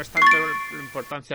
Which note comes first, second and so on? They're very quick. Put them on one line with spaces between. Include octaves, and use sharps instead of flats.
C7 C#6 A6 D7